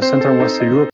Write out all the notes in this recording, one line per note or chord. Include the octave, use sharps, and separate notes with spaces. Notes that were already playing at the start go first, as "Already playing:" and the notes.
C4 C5
A4
D#4 C5
D#5